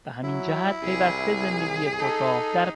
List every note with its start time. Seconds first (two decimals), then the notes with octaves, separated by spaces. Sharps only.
0.24 F#3 E4
0.84 C2 G#4
2.00 D#4 A4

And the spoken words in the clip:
به همین جهت پیوسته زندگی خود را در